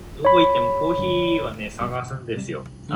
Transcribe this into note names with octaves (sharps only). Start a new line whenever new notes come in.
C#5 B5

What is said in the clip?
どこ行ってもコーヒーはね探すんですよ、うん。